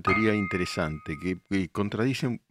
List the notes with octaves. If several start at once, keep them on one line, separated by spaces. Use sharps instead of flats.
D#6 C7 C#7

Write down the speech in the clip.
teoría interesante, que, que contradice